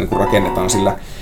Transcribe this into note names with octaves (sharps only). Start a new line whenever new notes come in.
F#3 A5
B2 B5
B2 A#5
F#3
F#3 A#5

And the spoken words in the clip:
niin rakennetaan sillä